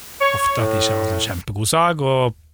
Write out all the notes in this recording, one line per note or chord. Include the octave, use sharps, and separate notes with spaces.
C#5
A2